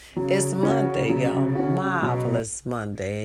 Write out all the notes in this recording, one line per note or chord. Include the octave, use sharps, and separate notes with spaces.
C#3 F#3
C#3 C#4 F#4
F#3
C#4 F#4
B2 F#3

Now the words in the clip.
It's Monday, y'all. Marvelous Monday.